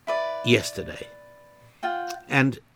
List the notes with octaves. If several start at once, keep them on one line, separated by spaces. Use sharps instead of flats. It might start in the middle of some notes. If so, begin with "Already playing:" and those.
E4 B4 D5
F4 F#5 G5